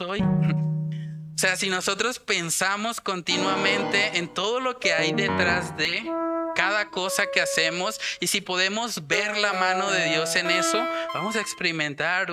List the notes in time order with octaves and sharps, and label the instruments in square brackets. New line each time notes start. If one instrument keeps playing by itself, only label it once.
[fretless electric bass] D#3 F#3
[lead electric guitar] E2 A#2 [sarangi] D#3 [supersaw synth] D4 [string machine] B4 C6 F#6
[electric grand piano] D5
D#3
A#3
F#2
D#2
[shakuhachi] E4
C#5
[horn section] G#3
F#3
E3
E4
C6